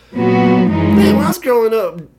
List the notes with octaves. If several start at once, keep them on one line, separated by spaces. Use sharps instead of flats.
A#2 F#3 B3 F#4
F#2 E3 G#3 D#4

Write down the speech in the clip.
Man, when I was growing up,